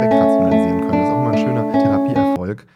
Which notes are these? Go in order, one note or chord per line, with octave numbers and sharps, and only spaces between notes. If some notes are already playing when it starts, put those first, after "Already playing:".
Already playing: A3
C#4
A3
D4
A3
C#4
C#4